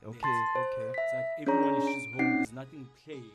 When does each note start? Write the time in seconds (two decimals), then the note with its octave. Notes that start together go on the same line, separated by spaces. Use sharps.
0.23 A5 C6 A6
0.55 C5
0.94 E5 B6
1.47 C#4 D4 G#4 C#5 A#5
1.87 D7
2.19 C4 C#4 D#4 F#5 C7